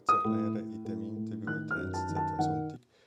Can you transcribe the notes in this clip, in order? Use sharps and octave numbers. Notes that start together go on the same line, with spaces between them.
D#6
A2
A2
A2
A2
D#3 F#6
F6
F#2
A5
D#3
A5
D#3 F#5